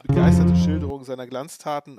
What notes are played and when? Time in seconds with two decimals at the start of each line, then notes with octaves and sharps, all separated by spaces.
0.09 C#3
0.16 F3
0.23 F2